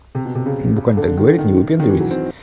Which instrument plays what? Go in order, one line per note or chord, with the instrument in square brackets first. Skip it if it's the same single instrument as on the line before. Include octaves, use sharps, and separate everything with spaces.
[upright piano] C3
B2
C3
C#3
D3
D3
D#3
D3
D#3
D#3
E3
F#3
C4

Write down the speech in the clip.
буквально так говорит, не выпендривайтесь,